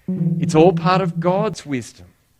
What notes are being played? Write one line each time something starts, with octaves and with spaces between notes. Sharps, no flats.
F#3
D#3 F3
E3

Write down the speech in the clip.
It's all part of God's wisdom